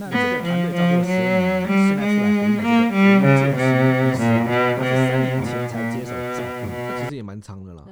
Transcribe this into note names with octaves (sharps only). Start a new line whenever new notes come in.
B3
F3
F3
F#3
G3
G#3
A#3
G3
C#3
C3
A#2
B2
C3
B2
A#2
B2
B2